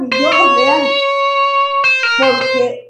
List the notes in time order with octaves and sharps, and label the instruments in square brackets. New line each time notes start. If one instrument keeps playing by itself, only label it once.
[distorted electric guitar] C5
C#5
C5
A#4
C5
C5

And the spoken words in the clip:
millones de años? Porque